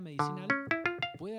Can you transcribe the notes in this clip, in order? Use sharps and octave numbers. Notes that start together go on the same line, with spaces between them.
D3
C#4
E4
F4
F5